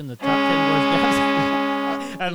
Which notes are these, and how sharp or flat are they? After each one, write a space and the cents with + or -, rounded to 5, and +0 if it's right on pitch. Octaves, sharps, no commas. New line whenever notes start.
G#3 -10 C#4 +0